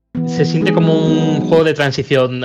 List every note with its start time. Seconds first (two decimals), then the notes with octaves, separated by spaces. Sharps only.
0.15 E3 B3
0.38 E3
0.61 G#3 D#4 G#4
0.83 F#3
1.07 B3 D#4
1.29 F#3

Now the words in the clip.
se siente como un juego de transición.